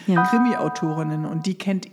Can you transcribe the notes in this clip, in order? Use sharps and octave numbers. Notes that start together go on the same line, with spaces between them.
F#5 B5 D#6 G6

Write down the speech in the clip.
ja. Krimi-Autorinnen und die kennt